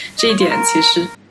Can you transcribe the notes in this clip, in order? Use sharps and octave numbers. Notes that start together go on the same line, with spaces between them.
D#5
C#5
F4
A#4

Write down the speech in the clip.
这一点其实